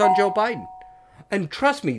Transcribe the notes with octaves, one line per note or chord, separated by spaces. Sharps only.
F#5 A#5 B5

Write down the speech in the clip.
on Joe Biden. And trust me,